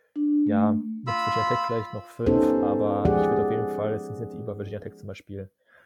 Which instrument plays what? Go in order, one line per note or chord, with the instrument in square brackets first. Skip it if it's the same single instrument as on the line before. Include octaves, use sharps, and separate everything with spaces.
[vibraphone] D4
A3
[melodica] F4 B5 E6
[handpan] B3 C#4 D#4 G4 A4 C5
F3 G#3 G4 G#4 D5 F#5